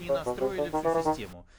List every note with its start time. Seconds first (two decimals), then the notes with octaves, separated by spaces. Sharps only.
0.09 C#3
0.26 B2
0.41 C3
0.58 D3
0.73 D#3
0.84 E3
0.95 E3
1.05 D#3